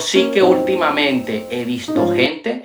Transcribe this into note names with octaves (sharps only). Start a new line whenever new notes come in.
A#3 C#4
F#2 F3 C4 D#4
D#4
G#2 F3 C#4 F4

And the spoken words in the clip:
sí que últimamente he visto gente